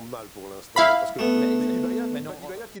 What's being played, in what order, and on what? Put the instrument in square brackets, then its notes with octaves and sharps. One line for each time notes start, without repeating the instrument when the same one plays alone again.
[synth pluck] E4 F5 B5
[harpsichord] A3 B3